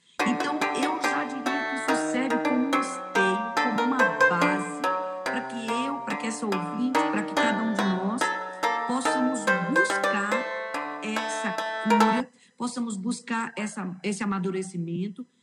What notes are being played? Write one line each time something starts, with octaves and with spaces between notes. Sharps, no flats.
D3 F#4
F#4
D3 G4
F#4
D3 G4
A3 F#4
D#3 F#4
D#3
D4
F#3 C4
A#3 G4
D3 A4
A#4
A3 C5
C5
D3 D4
F#3
C3
A#3
D3
D3
D#3 D4
C3 D4
C3 F#4
F#3 A4
A#3 A4
D#3 A4
G3 C5
C5
G3
D5
A3 C5
D3
A3
A3
A#4
A3 A4